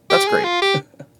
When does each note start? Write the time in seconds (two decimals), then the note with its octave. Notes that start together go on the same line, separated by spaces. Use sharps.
0.10 G4
0.27 G#4
0.45 F4
0.62 G4